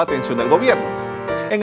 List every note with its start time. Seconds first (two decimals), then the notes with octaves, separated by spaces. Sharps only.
0.08 G3 A4 C5
0.23 A#3
0.38 A#2 A4 C5
0.53 A#2
0.68 G3 G4 A#4
0.83 A#3
0.98 A#2
1.13 A#2
1.28 E3 A#4 D5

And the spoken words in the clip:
atención del gobierno. En